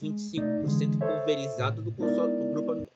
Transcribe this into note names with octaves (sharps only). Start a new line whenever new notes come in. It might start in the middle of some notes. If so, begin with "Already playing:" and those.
G#3
C3 A3 D#4 D5
D3 E3 G#3
A4 C5 C#5 E5
A2 C3
G#3 B3 D#4 E4 A#4 D5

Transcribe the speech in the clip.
25% pulverizado do, consórcio, do grupo